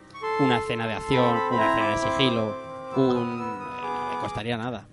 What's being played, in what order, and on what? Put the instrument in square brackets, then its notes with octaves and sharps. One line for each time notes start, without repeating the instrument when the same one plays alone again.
[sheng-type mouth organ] C#6
A4 C6
A4
C4 B5
B5
B5
E4 A#5
D6
C4 D6
C4
B3 E6
D#6
B3 E6
D#6
G#4 D6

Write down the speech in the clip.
una escena de acción, una escena de sigilo, un... costaría nada.